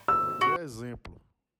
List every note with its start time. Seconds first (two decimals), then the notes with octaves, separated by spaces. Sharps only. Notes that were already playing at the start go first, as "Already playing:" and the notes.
0.08 E6
0.41 F#4